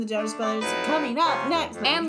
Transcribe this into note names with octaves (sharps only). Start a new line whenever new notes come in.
A3 D4
C4 C#4 D5
F2 F#3 D#4 E4 B4
C3 F3 C#4
E2
F2